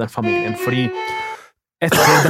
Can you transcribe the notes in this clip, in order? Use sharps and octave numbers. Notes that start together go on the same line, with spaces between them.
F4
F#4
A4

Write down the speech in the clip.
den familien. Fordi etter